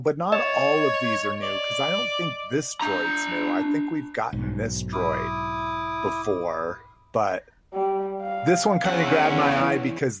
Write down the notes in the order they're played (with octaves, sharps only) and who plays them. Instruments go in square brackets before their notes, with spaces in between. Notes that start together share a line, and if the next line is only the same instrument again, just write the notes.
[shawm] C#5 [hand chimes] D#5
[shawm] D5
[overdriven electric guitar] D4 A#5
[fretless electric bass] B1 G#2
[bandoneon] E4 D6 D#6
[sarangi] G3
F5
[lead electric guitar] E2 F#5 [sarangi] C#4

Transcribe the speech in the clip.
but not all of these are new because I don't think this droid's new. I think we've gotten this droid before, but this one kind of grabbed my eye because